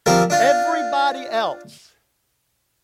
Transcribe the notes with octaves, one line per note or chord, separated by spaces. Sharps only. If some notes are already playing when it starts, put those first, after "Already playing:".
F3 G3 C4 A#4
D4 F4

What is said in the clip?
Everybody else